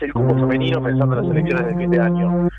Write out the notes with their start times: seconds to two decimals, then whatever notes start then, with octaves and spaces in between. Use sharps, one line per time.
0.15 A#2
0.22 C3
1.15 G#3
1.23 F3
1.32 D#3
1.39 F3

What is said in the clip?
el cupo femenino pensando en las elecciones de fin de año.